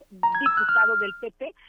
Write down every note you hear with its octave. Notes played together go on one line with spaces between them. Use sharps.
A#5
G#6
E6
F#6
F6